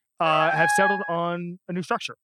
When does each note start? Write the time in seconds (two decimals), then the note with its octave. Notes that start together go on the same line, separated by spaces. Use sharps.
0.24 C#5
0.32 E5
0.40 G#5
0.48 G5
0.56 G#5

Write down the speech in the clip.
uh, have settled on a new structure.